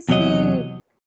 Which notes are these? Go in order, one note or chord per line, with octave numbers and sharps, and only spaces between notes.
E2 C3 F#3 C#5 D#5